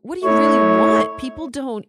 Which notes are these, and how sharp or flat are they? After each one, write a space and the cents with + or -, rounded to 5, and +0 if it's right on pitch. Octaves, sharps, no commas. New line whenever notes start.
A3 +0 E4 -30 C#5 +0